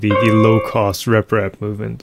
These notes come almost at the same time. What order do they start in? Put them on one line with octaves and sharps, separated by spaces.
C5 C#5 D6